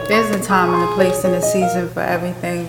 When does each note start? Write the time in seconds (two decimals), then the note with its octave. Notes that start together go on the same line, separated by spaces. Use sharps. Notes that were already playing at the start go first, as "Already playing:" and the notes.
Already playing: C#5
0.13 C#6
0.50 G#4 D#6
0.68 C#6
0.74 C6
0.99 C#5
1.24 G#4 C#5
1.43 D#5
1.61 A#4 F5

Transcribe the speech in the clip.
There's a time and a place and a season for everything.